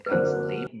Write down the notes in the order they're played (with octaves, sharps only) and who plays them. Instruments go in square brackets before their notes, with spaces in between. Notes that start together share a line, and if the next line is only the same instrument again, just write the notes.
[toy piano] B4
[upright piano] D3 F#3 A#3 D4 [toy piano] C5